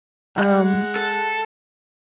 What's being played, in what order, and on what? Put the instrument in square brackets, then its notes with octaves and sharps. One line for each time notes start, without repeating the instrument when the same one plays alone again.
[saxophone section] G#3 F#5
[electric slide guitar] A4